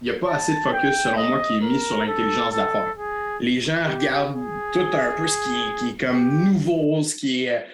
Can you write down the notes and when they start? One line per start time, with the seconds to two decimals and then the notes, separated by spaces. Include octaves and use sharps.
0.28 A5
0.73 G5
1.17 D#5
1.63 A#4
2.07 A4
2.51 A4
2.97 G#4
3.86 G4
4.32 G#4
6.11 G4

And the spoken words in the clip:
il n'y a pas assez de focus, selon moi, qui est mis sur l'intelligence d'affaires. Les gens regardent tout un peu ce qui est, comme nouveau, ce qui est euh,